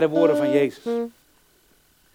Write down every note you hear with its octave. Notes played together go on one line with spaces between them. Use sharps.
D4
A#3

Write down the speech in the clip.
de woorden van Jezus.